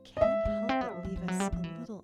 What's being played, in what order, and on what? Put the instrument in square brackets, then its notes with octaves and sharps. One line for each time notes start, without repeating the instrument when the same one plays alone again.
[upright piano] D#5
[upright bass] G#3 [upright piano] E5
[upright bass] G#3
C4
B3
F3
F3
F3
F#3
G3
F3
E3